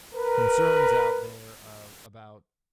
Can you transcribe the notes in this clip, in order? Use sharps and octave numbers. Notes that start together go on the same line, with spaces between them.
A#4 B4